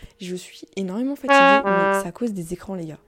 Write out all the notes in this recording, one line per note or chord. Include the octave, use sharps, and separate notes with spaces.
C#4
G3